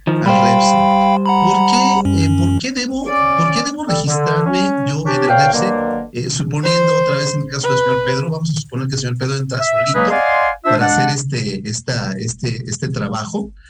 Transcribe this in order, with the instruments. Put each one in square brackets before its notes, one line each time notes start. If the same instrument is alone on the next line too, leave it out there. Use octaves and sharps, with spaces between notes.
[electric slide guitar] D#3 F3
[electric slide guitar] G3 C5 [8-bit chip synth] F5 G5 B5
[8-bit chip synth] F#5 A#5 B5
F#2 C#4
[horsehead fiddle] C#4 D5
[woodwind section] G3 A4
D3
C#4
C#4 D4 G4
D2 G2 C#5 F5 G5
B2 D3 D#3 F#3 A#3
[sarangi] C5
B4
[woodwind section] E5
F#3 G#3 A#3 D#4 G#4 B4
D5 D#5 F5 F#5 G#5 C6
D4 F4 C5 E5
G#3 D4 F#5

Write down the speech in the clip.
al REPSE. ¿Por qué, ¿por qué, debo, ¿Por qué debo registrarme yo en el REPSE? Eh, suponiendo otra vez en el caso del señor Pedro, vamos a suponer que el señor Pedro entra solito para hacer este, esta, este, este trabajo,